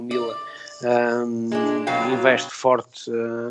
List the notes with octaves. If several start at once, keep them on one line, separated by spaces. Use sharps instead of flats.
D5
G#3 D4
B2 F#3 F5 G5